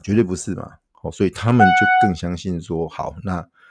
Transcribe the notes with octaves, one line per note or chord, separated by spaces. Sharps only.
F#5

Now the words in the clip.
绝对不是嘛，好，所以他们就更相信说，好，那